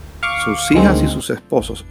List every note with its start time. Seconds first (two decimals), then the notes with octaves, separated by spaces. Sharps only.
0.23 F5 C#6 D6
0.74 D2 D#3 G#3 C4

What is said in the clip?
sus hijas y sus esposos.